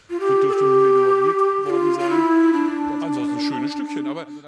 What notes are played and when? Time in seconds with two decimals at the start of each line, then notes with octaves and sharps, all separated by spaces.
0.10 F4
0.20 G4
0.48 A4
0.53 G4
1.66 G4
1.70 F4
1.99 F4
2.10 E4
2.53 D4